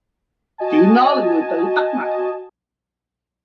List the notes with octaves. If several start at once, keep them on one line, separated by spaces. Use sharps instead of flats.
F#4 D#5 G#5 A5